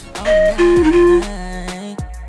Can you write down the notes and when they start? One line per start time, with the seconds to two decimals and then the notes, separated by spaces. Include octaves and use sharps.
0.26 D#5
0.58 F4
0.84 D#4
0.92 F4